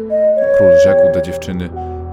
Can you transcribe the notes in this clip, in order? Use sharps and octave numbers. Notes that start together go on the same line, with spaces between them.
D#5
C#5